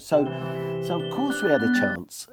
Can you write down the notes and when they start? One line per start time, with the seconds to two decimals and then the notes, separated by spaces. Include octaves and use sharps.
0.11 C3 E7
0.26 E3 G7
0.40 E3 E7
0.55 B6
0.70 E7
0.85 G7
1.00 D4 G7
1.15 D4 G7
1.29 D4 F#6
1.45 A6
1.59 B3 F#6
1.74 G3 A6